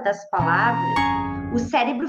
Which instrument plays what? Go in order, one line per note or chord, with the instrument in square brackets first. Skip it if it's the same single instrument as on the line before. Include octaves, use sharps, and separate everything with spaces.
[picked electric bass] B2 E3 C#4 [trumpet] A#5
[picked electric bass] G1 F2 C#4 [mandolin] G#4 C#6